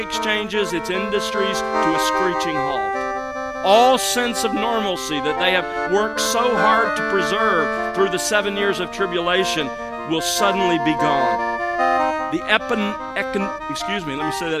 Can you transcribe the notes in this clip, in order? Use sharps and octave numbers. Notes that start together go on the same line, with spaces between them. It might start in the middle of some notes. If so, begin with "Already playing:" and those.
Already playing: D#4 A#4
A3
A3
A3 A#4
C5
A3 A#4
A3 C5
A3
A3
G4
D#4
D#4
G4
G4
G4
G4
C4 D5
C4
C4
C4
G4
G4
C4
G4
C4 D5
G4
C4 C5
C4
A4
F4 A#4
D4
A4
D4
A3
A3 C5
A3
D4 G5
D4 F5
D#5
A3 D5
A3
A3
A3
F4
D4
D4
A3
A#3 D#5
A#3
F4 D#5
F4
A#3 C5
A#3 D#5
D5
A#3
D#5
F4
F4 C5
A#3
F4
A#3
F4 C5
A#3
F4 D5
F4
C4 D#5
D#4
C4
C4
C4 D5
D#4
C4 C5
C4
D#4 D5
D#4 D#5
D#4 F5
D#4
G4 A5
A#5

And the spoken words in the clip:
exchanges, its industries to a screeching halt. All sense of normalcy that they have worked so hard to preserve through the seven years of tribulation will suddenly be gone. The econ, excuse me, let me say that